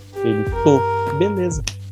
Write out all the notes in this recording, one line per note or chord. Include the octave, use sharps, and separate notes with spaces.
G4
A#4